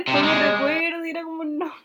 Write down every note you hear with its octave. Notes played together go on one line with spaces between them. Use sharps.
C3
G3
G#3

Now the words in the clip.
después los recuerdos y era como, no,